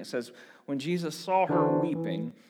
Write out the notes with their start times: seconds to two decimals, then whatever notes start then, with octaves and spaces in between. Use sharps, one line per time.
1.49 D3 E3 D4 E4 F#4 C5
1.95 E3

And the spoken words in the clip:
It says, When Jesus saw her weeping,